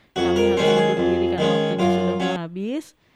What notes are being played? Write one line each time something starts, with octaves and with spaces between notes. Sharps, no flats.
F2 F#4
A#4
D#3 G#3 C#4 C5
F#4
G#4
F2
D#3 G#3 C#4
F#2 F4
F#3 C#4